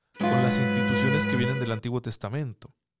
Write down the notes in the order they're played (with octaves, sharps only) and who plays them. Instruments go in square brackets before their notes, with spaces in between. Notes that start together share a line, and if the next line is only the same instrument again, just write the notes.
[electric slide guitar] G#2 C#3 G#3 [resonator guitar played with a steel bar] F#3 F4 [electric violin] B4